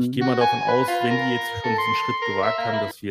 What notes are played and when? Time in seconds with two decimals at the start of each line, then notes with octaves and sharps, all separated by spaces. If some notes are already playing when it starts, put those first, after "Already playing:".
0.21 F#4
0.41 G#5
0.68 B4
0.88 F4
1.10 A#4
1.64 A4
1.78 C6
2.22 A#4
2.43 E5
2.58 A#3
2.73 E4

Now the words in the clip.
Ich gehe mal davon aus, wenn die jetzt schon diesen Schritt gewagt haben, dass wir